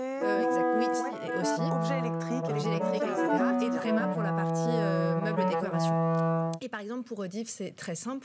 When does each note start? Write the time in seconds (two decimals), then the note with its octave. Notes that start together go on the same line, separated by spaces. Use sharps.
0.21 B3 E4
1.11 A3 D4
1.27 B3 E4
1.41 A3 D4
1.57 E3
2.41 E3
2.48 D3
2.63 E3
2.79 D3 F#3
2.99 D4
3.05 F#3 B3
3.16 B3 E4
3.28 A3 D4
3.38 F#3 B3
3.78 B3
3.84 E3 A3
3.99 D3 F#3
4.14 E3
5.20 E3
5.36 D3 F#3
5.51 E3
5.61 F#3
5.71 E3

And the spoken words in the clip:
exact, oui, aussi. Objets électriques, Objets électriques, etc. et Tréma pour la partie meubles décoration. Et par exemple, pour Rediv, c'est très simple.